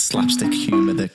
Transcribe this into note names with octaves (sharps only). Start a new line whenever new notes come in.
B3
D4
E4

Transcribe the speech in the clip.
slapstick humor that